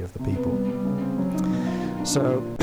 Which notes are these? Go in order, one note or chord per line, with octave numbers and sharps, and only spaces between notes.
C3
B3
G3
G3
C#3
C4
F#3
D#4
B2
F4
D#3
D4
A#2
A#2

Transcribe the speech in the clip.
of the people. So,